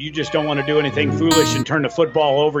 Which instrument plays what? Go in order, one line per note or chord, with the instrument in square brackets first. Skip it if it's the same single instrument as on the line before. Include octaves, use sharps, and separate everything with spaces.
[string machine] D5 G#5 C#6
G#2 D3 F#4
[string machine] E2 A#2 [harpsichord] D#4